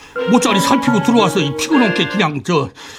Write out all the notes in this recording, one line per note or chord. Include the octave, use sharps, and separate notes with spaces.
C4 A#4 B4 F6
A#3 C#4 D5 B5
C#3 A5 F6
D#4 A#4
D4 F4 C5 G#6 F7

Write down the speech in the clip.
모짜리 살피고 들어와서 이 피곤한 게 그냥 저